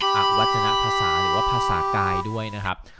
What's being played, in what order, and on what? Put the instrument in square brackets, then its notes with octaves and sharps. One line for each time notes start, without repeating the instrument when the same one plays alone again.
[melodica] G4 [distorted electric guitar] B5